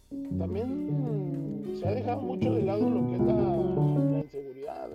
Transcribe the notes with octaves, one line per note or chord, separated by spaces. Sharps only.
C#4
F#2
A3
F#3
D3
D3
C#4
G#3
F#4
G#2
D4
F#3
A2
A2
B3
B2
C#2
C#2
F#3
D3
C#4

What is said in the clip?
también se ha dejado mucho de lado lo que es la, la inseguridad.